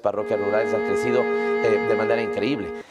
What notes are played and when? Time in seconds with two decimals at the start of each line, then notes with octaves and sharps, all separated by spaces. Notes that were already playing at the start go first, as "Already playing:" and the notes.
0.18 A#3 G#4